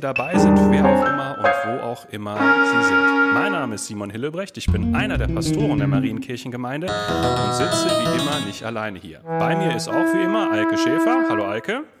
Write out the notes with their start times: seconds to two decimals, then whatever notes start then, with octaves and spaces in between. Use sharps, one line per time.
0.16 E7
0.34 E2 G#2 D#3 G3 D4
0.83 C4 D4 C5 C#5 G#5 A#5
1.02 E6 G6
1.44 C#5 F5 D#6 G6 G#6 C7
2.36 C#4 A#4
4.68 F2
4.82 A#3
4.98 C3
5.15 B1
5.29 E3
5.45 D#3
5.60 D3
5.78 C#3
5.94 C4
6.88 G#2
7.09 E2
7.23 B2
7.37 B2
7.60 G#2
7.72 E4
7.89 D#4
8.06 E3
8.19 C#4
8.32 C#4
9.22 E3
9.89 E4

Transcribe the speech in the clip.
dabei sind, wer auch immer und wo auch immer Sie sind. Mein Name ist Simon Hillebrecht, ich bin einer der Pastoren der Marienkirchengemeinde und sitze wie immer nicht alleine hier. Bei mir ist auch wie immer Alke Schäfer. Hallo Alke.